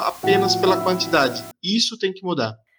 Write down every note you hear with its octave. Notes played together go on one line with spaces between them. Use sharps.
A2 F3 F#4 F#5
E4 E5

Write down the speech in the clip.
apenas pela quantidade. Isso tem que mudar.